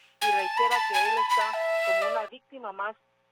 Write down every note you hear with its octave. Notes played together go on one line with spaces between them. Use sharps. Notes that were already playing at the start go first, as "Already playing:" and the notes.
G#5
A5
B5
B5
A5
G#5
A5
B5
B5
A5
E5
D5